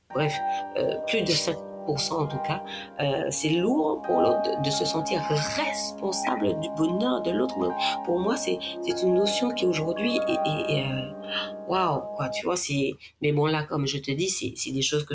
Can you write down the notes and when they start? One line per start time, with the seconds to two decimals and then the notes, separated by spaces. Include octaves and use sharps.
0.10 G3 G5 A#5
0.33 G2 G5 A#5
0.57 G2
0.79 D#3
1.03 G2
1.26 G2
1.49 G2
1.72 G3
1.95 G2 F5 G#5
2.19 D#3 C6
2.30 G5 A#5
2.41 G2
2.65 C#3
2.88 C#3
3.11 C#3
3.34 C#4
3.57 G#3
3.80 G#3
4.03 C#4 D#5 G5
4.27 C#3
4.50 C#3
4.73 G#3 F5 G#5
4.96 C#3
5.07 C6
5.16 G#3 A#5
5.26 G#5 C6
5.42 C#4
5.65 C#3
5.89 C#3
6.11 C#4 G5 A#5
6.34 G#3
6.58 G#3
6.81 G#3
7.04 C#3
7.27 C#3
7.50 C#4 A#5
7.60 C6
7.69 C#3 G5 A#5
7.97 C#4
8.19 D#4
8.43 G#3
8.66 F3
8.89 G#3 F5 G#5
9.12 G2
9.36 G#3
9.59 G2
9.82 G#3
9.96 C#5
10.05 G2 D#5
10.18 F5
10.28 G#3 D#5 G5
10.51 G2
10.74 G2
10.97 G#2
11.20 D#3
11.44 G#3
11.67 G#2
11.90 G#3
12.13 G#2